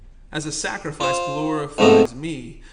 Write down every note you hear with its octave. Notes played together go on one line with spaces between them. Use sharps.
F4 C5
F2 G#2 F3 A3 B3 A#5